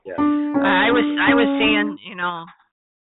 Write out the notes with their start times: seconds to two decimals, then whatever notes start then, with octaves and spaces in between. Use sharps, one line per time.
0.18 D4
0.54 C#4
0.91 D4
1.27 C#4
1.63 D4